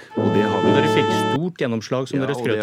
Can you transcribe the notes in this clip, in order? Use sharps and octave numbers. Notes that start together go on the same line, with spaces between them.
A2 G#3 B3 A4
A2 F#3 A3 D#4
A2 F#3 A3 D#4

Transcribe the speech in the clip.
Og det har vi og dere også... fikk stort gjennomslag som ja, dere skrøt av på Granavolden.